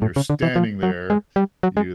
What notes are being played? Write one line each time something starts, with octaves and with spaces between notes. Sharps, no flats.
A2
C#3
D3
E3
F3
F#3
G#3
G3
F#3
G#3